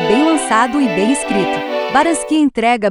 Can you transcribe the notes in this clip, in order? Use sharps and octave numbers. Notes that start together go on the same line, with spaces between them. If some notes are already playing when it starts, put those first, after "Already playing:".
Already playing: B3 E4 A4 F#5
C4 G4
B3 D4 A4 E5
B3 D4 G4
B3 F#4 A4 D5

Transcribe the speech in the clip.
bem lançado e bem escrito. Baranski entrega